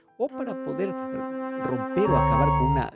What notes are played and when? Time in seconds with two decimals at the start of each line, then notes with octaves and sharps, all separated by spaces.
0.32 C4
2.05 C2 D3 C#5 A#5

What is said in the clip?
o para poder romper o acabar con una